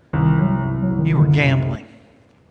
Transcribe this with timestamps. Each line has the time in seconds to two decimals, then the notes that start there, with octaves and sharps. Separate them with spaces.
0.13 C2 D#3
0.39 C2 F#3
0.64 C2
0.83 F#3
0.91 C2
0.99 D#3
1.16 F#1 D3
1.42 F#2 C3